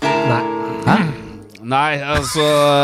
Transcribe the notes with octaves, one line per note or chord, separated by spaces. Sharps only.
A2 D3 E4 G#4 A#4 A5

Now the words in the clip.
Nei. Nei, altså